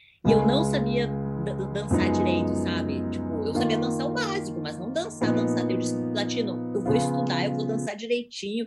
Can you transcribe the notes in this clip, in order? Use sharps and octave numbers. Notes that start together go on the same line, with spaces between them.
C#2 C#3 G#3
F#2 F3 G#3 B3 D#4
D#3 A#3 F4
A#2 F3 B3 D#4
C#3 F3 B3 F4